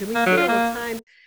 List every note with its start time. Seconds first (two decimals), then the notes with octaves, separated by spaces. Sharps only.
0.15 A#3
0.26 F#3
0.37 F4
0.48 A#3